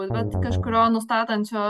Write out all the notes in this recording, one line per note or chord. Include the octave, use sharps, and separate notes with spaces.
A#2
G#2
F#2
F#2